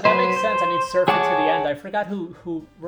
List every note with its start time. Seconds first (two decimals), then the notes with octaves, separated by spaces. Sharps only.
0.05 F#3 B4 C5
0.36 C5
1.08 G#4 C#5 F#5 A5 D6